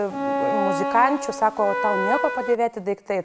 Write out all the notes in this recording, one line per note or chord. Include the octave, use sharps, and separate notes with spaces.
C#4
B4